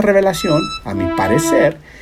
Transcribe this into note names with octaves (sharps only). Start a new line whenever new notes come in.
E6
E4